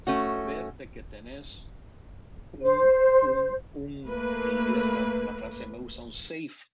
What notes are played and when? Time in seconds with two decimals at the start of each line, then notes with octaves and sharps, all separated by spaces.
0.07 A3 C#4 F#4
2.62 C5
4.07 A3 A#3 B4